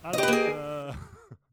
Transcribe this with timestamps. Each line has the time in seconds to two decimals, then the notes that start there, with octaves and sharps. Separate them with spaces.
0.13 D#5
0.18 G4
0.23 B4
0.28 A#3
0.33 G#4